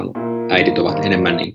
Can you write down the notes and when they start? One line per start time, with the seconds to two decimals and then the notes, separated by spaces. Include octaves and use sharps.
0.15 A#2 A#3 E4
0.52 G#1 G2 D#3 A#3
0.90 G#1 G#2 G3 A#3
1.28 A#3 E4